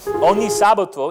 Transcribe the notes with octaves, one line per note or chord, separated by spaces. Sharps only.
G#4
F4
G#4